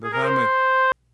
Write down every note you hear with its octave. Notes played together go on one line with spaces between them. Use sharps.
G#4
A#4
C5